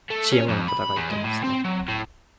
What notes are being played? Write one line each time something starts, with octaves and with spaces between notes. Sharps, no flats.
A3
C#4
F2
B5
E2
G#3
A2
C4
F#3
A2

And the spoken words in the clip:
CMO の方が言ってますね。